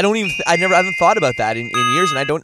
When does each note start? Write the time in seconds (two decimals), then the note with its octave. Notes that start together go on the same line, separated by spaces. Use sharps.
0.23 D7 D#7 F7
0.54 C7
1.74 D#6 G#6 E7 F#7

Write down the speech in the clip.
don't even th- i never I haven't thought about that in, in years and i don't